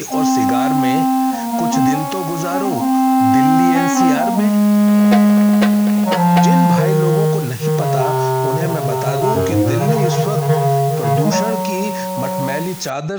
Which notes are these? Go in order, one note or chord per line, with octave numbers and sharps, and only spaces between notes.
C4
A#3
A#3
C4
C#4
C#4
C4
A#3
C4
C#4
C4
A#3
G#3
F#3
F3
D#3
D#3
C#3
C3
D#3
C3
C#3
C3
C#3
C3
F#2
G#2
A#2
C#3
D#3
C#3
D#3
C#3
D#3
C#3
D#3
C#3
D#3
C#3
D#3
C#3
D#3
G#3
F#3
F#3